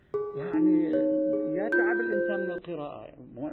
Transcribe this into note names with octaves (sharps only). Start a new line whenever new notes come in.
G#4
D#4
C#5
G#4
F4 G6
C5